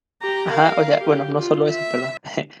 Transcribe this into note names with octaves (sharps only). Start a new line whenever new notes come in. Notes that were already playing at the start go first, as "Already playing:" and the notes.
G4 A#5
A#4 F5
G4
F4
E5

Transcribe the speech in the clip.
Ajá, o sea, bueno, no solo eso, perdón.